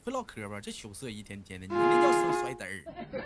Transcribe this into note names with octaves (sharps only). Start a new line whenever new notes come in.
F4 G#4